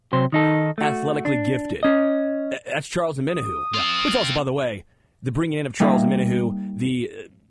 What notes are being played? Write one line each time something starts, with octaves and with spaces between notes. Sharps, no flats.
C3 F#3 C5
D#3 D#4 A4
A3 F#4
D4
C#4 D#5
D#6
C4 F4
G3 A#3 D#4 E5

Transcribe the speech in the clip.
athletically gifted, that's Charles Omenihu. Yeah. Which also, by the way, the bringing in of Charles Omenihu, the